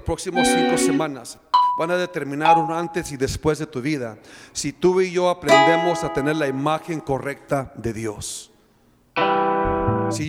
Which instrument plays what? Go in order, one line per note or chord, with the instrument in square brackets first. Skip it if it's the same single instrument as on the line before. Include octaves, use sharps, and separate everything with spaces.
[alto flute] B3 [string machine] C#4 F#4 [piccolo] G5
[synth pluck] B5
G#5
[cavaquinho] E4 G#4
[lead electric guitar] E3 G3
[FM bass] E1
A2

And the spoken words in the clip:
próximas cinco semanas van a determinar un antes y después de tu vida. Si tú y yo aprendemos a tener la imagen correcta de Dios. Si,